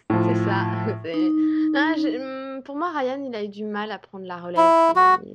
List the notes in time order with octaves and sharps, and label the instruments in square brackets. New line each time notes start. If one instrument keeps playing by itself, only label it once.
[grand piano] A2 F3
[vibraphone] D#4
[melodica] E4
F#4